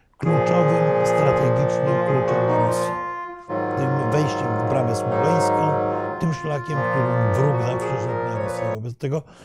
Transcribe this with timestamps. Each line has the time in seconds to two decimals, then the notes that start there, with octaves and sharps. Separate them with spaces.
0.24 A#2 F3 G#4
1.86 F4
2.07 G#4
2.27 F#4
2.47 D#4
2.67 F4
3.48 G#2 D#3 F#3 F4
5.11 D#4
5.91 F4
6.72 A#2 F3
7.53 F#4
7.80 G#4
8.07 A#4
8.35 C#5
8.45 B4
8.57 C#5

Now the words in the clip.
kluczowym, strategicznym kluczem do Rosji. Tym wejściem w bramę smoleńską, tym szlakiem, którym wróg zawsze szedł na Rosję. Wobec tego